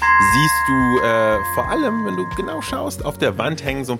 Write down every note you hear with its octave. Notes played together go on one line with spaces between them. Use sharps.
A#5 C6 G#6 A#6 C7